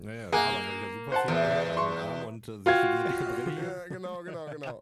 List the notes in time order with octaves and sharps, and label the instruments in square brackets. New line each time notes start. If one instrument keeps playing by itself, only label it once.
[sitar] A#3 [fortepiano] G#4 F#5 G#5
[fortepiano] C5 F#5 A5
[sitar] E2
[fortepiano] C6 C#6
[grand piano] F4 F#4 F5 G5 G#6